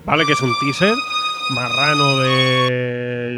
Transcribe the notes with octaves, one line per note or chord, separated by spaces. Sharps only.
D6
D6
D#6
D#6
D#6
D#6
C#6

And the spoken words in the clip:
¿vale? Que es un teaser marrano de,